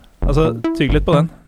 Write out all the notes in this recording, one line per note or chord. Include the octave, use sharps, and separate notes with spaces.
F1
A#2
E4
G1
E3